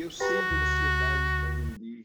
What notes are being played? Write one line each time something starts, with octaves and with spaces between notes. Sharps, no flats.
F#4 G4 B4 A#5
D2